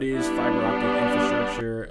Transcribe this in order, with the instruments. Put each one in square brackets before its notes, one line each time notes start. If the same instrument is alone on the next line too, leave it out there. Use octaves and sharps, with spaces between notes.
[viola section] G3 B3 D4 E4